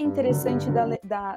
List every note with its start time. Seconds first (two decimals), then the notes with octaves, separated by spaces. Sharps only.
0.05 G2
0.25 D3 F#3
0.46 G2
0.68 D3 F#3